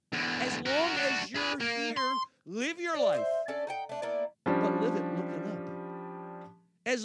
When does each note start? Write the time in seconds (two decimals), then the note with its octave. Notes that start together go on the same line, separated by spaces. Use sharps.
0.13 E2 D3
0.66 F#4 A#4
0.96 D4 F#4
1.36 G#4 B4
1.60 A#3
1.97 C6
2.95 D5
3.13 C5 D#5 E5
3.48 C#4 D4 A4 D5
3.67 D#4 F#5 G5
3.89 A3 D4
4.02 A#3 B3 E4 D5
4.46 F3 G3 C#4 D4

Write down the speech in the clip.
as long as you're here, live your life, but live it looking up. As